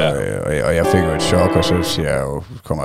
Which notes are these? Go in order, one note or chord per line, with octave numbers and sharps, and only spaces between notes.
D4 F4 G4 C#5
E3 D#4 C5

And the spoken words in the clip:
Ja. Og, øh, og, og jeg fik jo et chok, og så siger jeg jo, kommer